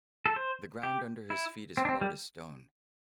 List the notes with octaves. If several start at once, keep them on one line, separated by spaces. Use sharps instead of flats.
A4
C5
G4
E4
C4
D4
C4
G3